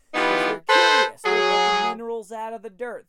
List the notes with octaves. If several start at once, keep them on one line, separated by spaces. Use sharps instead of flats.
E3 B3 D#4 F4 G4
A4 B4 C5
F#3 G#4